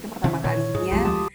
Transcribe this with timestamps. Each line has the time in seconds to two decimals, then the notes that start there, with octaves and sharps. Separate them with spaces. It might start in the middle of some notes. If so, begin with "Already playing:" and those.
0.24 C3 D#3 C#4 E5
0.44 A#2 D3 D#3 C#5
0.75 G#2 G#4
0.91 B1 F2 F#3 F4 G4 A5
1.05 D2 F3 G#3 A5 D#6